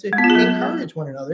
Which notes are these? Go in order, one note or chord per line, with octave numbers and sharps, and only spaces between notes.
G#3
B3
F4
G#4
F#3